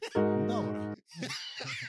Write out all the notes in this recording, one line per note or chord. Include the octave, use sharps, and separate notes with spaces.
G#2 G#3 D#4 F#4 A#4